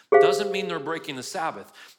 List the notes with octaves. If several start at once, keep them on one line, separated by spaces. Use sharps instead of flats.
G4 G#4 C5 F5